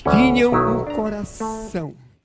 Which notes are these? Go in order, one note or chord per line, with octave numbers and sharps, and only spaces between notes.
D2 E3 C#4
B1 D#3 F#3 D#4 E4
D4 A#5
E5
A3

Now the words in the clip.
tinham um coração